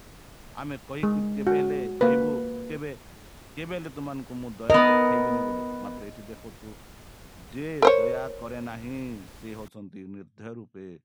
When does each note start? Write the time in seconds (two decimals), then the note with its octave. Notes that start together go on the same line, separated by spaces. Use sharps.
1.03 G#3
1.47 F#4
2.01 A#3 B4
4.70 B3 A#4 D#5
7.82 A#4 C5 C#5